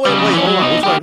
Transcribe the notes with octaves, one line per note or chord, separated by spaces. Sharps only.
C#3 G3
F2 C#3
E3 C#4
F#3
B2 D#4
D#3 G4